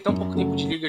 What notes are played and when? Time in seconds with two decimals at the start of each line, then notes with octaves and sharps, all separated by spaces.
0.08 F#2
0.35 C#3 F#3 A3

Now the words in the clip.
tão pouco tempo de liga,